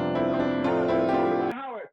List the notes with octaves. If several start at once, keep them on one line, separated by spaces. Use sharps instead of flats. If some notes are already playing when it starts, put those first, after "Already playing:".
Already playing: F2 C3 G3 B3 D4 F4
C4 E4
C4
D4
A2 F3 A3 C4 D4 F4
C4 E4
G4
D4 F4